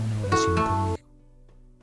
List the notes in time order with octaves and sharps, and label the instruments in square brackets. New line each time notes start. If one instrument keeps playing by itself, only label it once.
[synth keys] B4
[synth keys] E4 A4 [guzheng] F#4
[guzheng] A3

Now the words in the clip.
una oración conmigo.